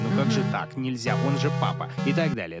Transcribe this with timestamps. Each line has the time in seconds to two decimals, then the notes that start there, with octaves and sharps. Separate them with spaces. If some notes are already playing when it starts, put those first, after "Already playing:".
Already playing: B2 D#3
1.07 C3 E3
1.98 D#3 F#3